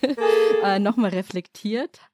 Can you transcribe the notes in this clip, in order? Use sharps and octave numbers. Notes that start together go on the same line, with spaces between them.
A#3 G#4 A4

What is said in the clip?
äh, nochmal reflektiert.